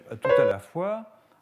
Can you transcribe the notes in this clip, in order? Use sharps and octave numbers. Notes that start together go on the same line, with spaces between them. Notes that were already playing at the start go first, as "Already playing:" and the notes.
C5
B4 C#5